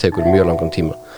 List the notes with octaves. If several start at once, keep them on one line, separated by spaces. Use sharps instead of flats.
D#4
E5
F#5
F#4